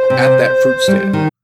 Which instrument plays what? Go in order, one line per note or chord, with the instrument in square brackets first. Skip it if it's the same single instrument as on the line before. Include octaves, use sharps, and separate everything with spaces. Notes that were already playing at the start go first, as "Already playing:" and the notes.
Already playing: [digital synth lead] C5
[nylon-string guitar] C3
G3
D#3